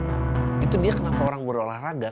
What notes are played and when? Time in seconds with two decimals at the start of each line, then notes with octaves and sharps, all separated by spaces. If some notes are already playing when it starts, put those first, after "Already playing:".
Already playing: C#2 E3
0.09 B2
0.34 B2
0.61 C#2
0.87 C#2
1.12 B2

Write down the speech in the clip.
itu dia kenapa orang berolahraga?